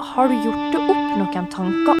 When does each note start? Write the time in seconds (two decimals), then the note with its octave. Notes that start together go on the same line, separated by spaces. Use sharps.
0.13 D4
1.61 E4